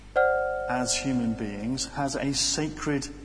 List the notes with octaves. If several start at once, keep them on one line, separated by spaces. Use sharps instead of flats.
C5 D5 F#5 F6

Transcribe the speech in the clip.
as human beings has a sacred